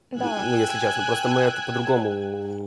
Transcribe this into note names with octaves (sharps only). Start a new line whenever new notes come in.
G5 G#5 E6 F#6 G#6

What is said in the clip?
Да. Ну, если честно, просто мы это по-другому...